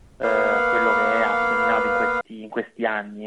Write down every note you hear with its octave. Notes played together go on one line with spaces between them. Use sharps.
A#3 B3 B4 F5